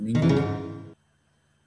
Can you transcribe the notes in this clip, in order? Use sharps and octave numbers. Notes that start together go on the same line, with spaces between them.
D#3
E3
C#3
G#2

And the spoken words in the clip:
Ninguna.